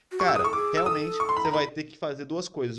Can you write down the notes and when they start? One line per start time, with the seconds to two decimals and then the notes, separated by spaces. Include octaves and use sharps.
0.12 F#4
0.19 G4 C#6
0.28 E6
0.36 G#4 D#6
0.44 A4 C#6
0.53 G#4 D6
0.77 E6
0.86 A4 D#6
1.20 C#6
1.29 C6
1.37 B5
1.45 A#5
1.54 B5